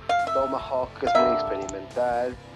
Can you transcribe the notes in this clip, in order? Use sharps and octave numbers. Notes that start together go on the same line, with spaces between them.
F5
E5
F5
D3 G3 A#3 E5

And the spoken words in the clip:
Tomahawk, que es muy experimental.